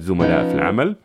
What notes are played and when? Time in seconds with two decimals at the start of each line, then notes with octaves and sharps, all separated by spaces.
0.20 F3 B3 C#4 D#4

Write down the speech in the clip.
زملاء في العمل.